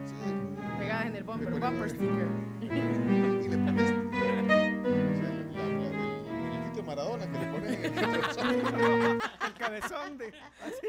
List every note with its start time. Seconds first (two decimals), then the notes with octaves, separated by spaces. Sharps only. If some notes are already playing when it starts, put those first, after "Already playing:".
Already playing: C#3 G#3 C#4
0.21 G3 G4
0.57 E2 B2 G#3 A#3 D#4 G#4
1.28 E2 B2 A#3
1.64 E4
1.99 A#2 G3 G#3 C#4 G4
2.70 A#2 G#3 B3 E4
3.05 G3 G4
3.42 G2 G3 B3
3.77 A#3 A#4
4.12 G2 G3 A#3 B3 B4
4.48 D#4 D#5
4.84 G2 D#3 G3 A#3 B3 B4
5.20 E4
5.54 D#3 G3 G#3 C#4 G4
5.90 G#3 G#4
6.25 E2 B2 A#3 E4
6.98 C#3 E3 A#3 C#4
7.33 E4
7.68 A#2 A#3 D#4
8.04 A#3 A#4
8.39 A#2 A#3 B3 C#4 B4
8.74 A#3 A#4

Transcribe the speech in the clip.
Sí, un- un- Pegadas en el bumper, bumper sticker. le y le pones... lo- o sea, el, la- la- el muñequito de Maradona que le pones en el retrovisor. Cabezón de.